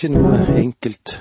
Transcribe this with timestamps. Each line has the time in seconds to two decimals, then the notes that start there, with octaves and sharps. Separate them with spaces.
0.15 C#2 E3
0.19 C#3 F#3
0.32 G#3
0.39 F#3
0.48 C#3 E3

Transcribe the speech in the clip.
ikke noe enkelt